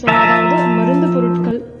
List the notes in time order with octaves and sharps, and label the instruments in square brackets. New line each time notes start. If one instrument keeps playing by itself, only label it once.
[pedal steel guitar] F3 E5 A5 A#5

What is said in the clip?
ஸோ அதாவது மருந்து பொருட்கள்